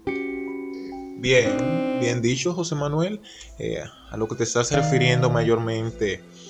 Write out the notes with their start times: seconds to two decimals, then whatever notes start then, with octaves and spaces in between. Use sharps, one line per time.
0.07 C#4 F#4 G4 C#7
1.45 C4 D4 D#4
4.74 D#3 D5 F5